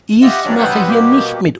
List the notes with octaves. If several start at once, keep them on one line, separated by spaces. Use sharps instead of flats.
F4 G4 D#5 E5 F#5
E3 F#3 G3 D4 C#5 D5
G3 B3 C4 B4 C5 F#5
B2 A#3 G4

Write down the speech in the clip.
Ich mache hier nicht mit.